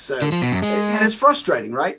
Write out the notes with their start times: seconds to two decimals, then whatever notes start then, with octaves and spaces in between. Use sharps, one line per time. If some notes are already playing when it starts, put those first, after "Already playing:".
0.22 D3
0.32 F3
0.42 B2
0.52 F#2
0.62 G#3